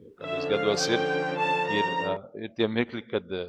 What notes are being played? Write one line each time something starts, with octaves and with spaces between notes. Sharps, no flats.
D3 F3 C#4 E5
F5
G5
A5
A#5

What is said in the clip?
kādos gados ir, ir, ir tie mirkļi, kad